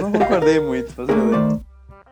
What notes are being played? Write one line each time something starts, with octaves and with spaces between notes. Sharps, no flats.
G4 D#5 F5
A#4
A3 A#3 D4 G#4 A#4
D#3 A3 C5 D5